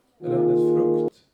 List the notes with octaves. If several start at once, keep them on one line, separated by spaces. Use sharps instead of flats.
D#3 A#3 F4 G#4